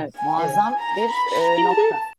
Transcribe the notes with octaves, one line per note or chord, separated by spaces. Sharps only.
G#5
A#5
B5
A#5
A5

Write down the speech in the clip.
Evet, Muazzam bir e, Şimdi nokta.